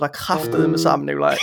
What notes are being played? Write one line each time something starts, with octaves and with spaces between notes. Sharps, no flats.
D#3
A#2
E2